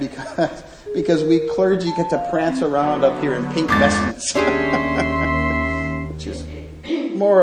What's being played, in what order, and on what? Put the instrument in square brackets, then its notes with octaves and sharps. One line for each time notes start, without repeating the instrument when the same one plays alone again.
[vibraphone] G#4
A#4
A5
F5
C4
[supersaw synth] D3 F#3 B3
[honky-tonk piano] G1 D6 A6 [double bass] E2 G#3 [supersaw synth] D3 F3
[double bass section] D#2 [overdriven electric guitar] C#4 [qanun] D4 G4 G#4 [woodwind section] E5 C6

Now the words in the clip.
because, because we clergy get to prance around up here in pink vestments, which is more